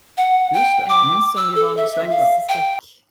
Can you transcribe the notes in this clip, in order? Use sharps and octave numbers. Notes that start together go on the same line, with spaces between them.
F#5
G5
D6
E6
A4
E5
E5
F5
G5